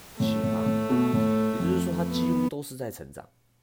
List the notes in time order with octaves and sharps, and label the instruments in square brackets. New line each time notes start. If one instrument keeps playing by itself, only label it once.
[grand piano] A2 [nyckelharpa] A3
[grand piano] A2
A2
B2
A2
F2
[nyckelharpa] B3